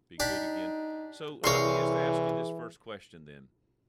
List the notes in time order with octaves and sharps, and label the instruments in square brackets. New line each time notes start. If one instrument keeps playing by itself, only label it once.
[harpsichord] D4 G4 B5 [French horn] D#4
[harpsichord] C2 A#4 F5 [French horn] E3 [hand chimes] G#4 [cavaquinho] C#5 C6